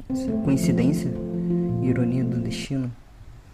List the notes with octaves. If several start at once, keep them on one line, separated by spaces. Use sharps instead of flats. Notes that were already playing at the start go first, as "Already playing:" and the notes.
C4
A3
F3
F3
F3
F3
F3
F3
F4
A#2
C4
C4
A3
A3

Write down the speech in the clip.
Essa coincidência, ironia do destino,